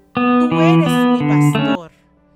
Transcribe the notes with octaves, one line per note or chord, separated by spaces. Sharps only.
B3
E3
B3
D3
A3 C#4